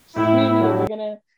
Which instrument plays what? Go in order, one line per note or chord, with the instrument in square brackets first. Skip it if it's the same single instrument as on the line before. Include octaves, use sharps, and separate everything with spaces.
[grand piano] A2 [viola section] E4
[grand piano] F#3 A3 D4 F#4